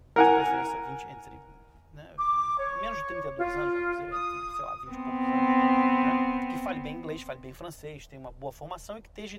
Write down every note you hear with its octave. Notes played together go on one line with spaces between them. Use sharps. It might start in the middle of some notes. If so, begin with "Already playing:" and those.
A#4 F#5 G#5
D6
C#5
F4
D#6
B3 C4